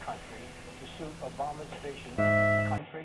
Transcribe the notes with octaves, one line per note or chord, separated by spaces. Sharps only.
G#2 E5